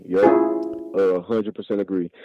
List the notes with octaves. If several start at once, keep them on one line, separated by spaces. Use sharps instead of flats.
C#4 E4 F4 G#4